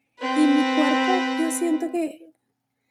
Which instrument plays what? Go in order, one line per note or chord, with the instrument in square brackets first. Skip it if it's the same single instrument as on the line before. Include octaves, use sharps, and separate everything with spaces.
[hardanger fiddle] C4 B4